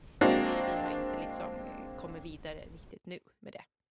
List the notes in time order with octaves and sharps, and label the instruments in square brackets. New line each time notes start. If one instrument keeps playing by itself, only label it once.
[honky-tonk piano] G#3 A#3 C4 D4 F#4